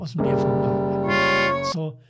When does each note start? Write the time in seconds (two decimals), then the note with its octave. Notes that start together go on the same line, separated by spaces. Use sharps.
0.18 F#1 G3 A#3
1.07 F4 C#5